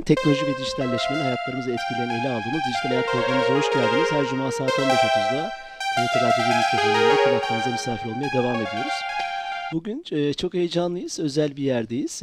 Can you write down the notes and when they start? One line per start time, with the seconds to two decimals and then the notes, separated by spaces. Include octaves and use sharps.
0.17 C5
0.81 E5
0.98 F5
1.14 F5
1.77 G5
2.10 G#5
2.26 G5
2.42 G#5
2.53 G5
2.64 G5
2.75 F5
2.91 A#4
3.07 C5
3.18 C#5
3.28 A#4
3.39 A#4
3.55 G#4
3.72 A#4
3.83 C5
3.92 A#4
4.68 C5
4.78 E5
4.89 G5
5.80 G5
5.97 F5
6.13 E5
6.30 F5
6.39 G5
6.51 G#5
6.62 G5
6.78 G#4
6.94 A#4
7.10 C#5
7.43 G5
7.59 G5
8.23 G#5
8.54 C#5
8.65 F5
8.77 G5
8.87 F5
8.98 G5
9.09 G#5
9.19 G5
9.36 G5
9.46 G5
9.52 F5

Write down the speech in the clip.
Teknoloji ve dijitalleşmenin hayatlarımızı etkileyen ele aldığımız Dijital Hayat programımıza hoş geldiniz. Her cuma saat 15.30'da TRT Radyo 1 mikrofonlarında kulaklarınıza misafir olmaya devam ediyoruz. Bugün e, çok heyecanlıyız, özel bir yerdeyiz.